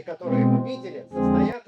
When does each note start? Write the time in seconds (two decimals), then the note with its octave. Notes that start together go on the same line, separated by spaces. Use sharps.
0.25 B2 G#3 C4
1.13 F2 D3 G#3 C4 G#4